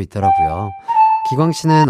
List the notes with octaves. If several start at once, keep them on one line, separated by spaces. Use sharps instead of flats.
G5
A#5
A5
A#5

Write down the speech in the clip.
있더라고요. 기광 씨는